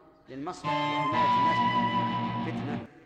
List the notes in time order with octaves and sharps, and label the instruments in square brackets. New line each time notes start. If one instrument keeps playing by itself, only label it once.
[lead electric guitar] D3 [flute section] D#5 A5 C6
[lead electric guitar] B1 A#2 [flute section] B5